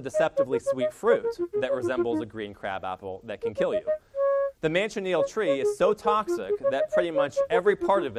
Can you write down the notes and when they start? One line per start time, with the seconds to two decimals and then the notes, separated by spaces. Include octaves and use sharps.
0.14 D#5
0.37 C#5
0.52 A#4
0.66 C#5
0.80 D#5
1.09 C#5
1.23 A#4
1.39 F4
1.53 G#4
1.68 C#5
1.82 F4
1.96 F4
2.11 D#4
3.43 A#4
3.57 C#5
3.72 D#5
3.87 D#5
4.15 C#5
5.18 C#5
5.46 C#5
5.62 G#4
5.83 A#4
6.05 A#4
6.27 F4
6.49 G#4
6.64 C#5
6.78 D#5
6.92 D#5
7.15 C#5
7.36 C#5
7.52 A#4
7.66 G#4
7.80 F4
7.95 F4